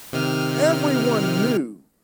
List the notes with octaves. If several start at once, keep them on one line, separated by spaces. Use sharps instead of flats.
C3 D#3 F6